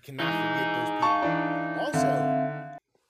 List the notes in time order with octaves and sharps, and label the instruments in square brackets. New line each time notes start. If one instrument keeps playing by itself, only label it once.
[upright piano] E3 [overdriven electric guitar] D#4 G#4
[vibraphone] F5 [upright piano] A5 C#6
[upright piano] E3 D4
[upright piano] D3 [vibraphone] C4 E5 F5